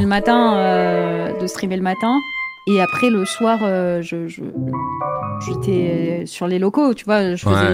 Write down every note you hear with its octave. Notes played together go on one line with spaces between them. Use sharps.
E4 A4 D5 D#5
C6
D#6
E5
F#2 C3 C4 E4
D3 B5 C#6
C5 D5 F#5 C#6 D6
G#2 D3 C#6 D#6
C2 F2 B2 F#4 G#4
D#3 G3 C4 D#4 E4